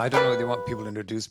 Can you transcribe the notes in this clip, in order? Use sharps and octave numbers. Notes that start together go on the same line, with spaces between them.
G3 A#3 B4 D5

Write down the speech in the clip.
I don't know whether you want people introduced,